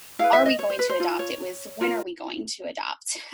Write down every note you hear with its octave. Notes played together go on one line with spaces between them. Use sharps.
E4 G#4 B4 F5
E5
D#5
C#5
C5
B4
C5
F4 A4
C#5
F4 A#4